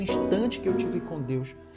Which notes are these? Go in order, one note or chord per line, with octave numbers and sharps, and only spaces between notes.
F#3 B3 C#4 D#4 B4 D#5
B2 G#3 A#3 F4 F#4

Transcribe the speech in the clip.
instante que eu tive com Deus,